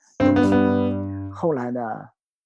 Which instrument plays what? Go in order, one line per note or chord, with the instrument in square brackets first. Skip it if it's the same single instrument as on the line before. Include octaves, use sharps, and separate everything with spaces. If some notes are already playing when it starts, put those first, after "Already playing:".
[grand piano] G2 [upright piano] C4
[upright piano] B3
[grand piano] G3
[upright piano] B3
[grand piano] G2